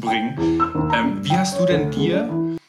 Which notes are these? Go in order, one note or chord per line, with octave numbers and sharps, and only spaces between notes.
G5
E2
E6
D#2
A#5
G2
G5
C#5
D2
G#3
D4
E3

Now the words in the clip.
bringen. Ähm, wie hast du denn dir